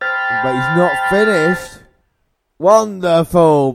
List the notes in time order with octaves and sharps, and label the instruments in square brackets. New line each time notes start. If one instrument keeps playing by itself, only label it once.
[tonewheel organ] C5 G5 A5 B5 F6 A6